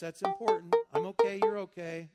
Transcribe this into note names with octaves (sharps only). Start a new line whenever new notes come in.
G4
A4
A#4
A4
A#4
A4